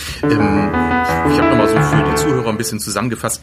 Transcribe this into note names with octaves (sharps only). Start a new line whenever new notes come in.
D3
E2
E2
B3
B3
E2
D3
E4
A3
D2
D2
A3